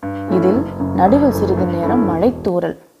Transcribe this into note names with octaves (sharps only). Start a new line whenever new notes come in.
G2
E3 A3 C#4 E4
F#1
F#2 C#3
F#1
F#2 E3 A3
G2
E3 A3 C#4 E4
E1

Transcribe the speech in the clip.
இதில் நடுவில் சிறிது நேரம் மழைத்தூறல்